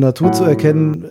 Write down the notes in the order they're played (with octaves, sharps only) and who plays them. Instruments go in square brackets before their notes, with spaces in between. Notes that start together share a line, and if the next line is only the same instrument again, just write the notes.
[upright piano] A2 F#3 F#5